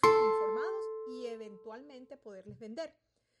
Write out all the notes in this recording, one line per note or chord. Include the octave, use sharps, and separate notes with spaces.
A4 C6